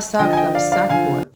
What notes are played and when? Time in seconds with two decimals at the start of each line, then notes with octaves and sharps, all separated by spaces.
0.19 D3 F3 D#5 G5
0.33 G#5
0.37 D#5 G5
0.55 D5 F5
0.72 D5 F5
0.89 D3 F3 F5 G#5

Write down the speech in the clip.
sākt tam sekot?